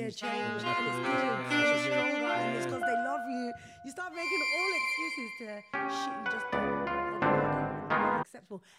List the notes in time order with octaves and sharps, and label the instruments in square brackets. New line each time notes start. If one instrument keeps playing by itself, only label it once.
[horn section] G#3
F4
C3
D4
D4
F4
[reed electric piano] F5 F#6
[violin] C6 D7
[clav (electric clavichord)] C#4 G4
B4 F#5
C#2 B3 D5
F4
G#1 D3 B3 C4 D4 C5
D#3 G#3 A#3 B3 F4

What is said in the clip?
They're they changed and it's good yeah, and so it's you- stronger and it's because they love you. You start making all excuses to shit you just don't on a normal day you wouldn't be acceptable.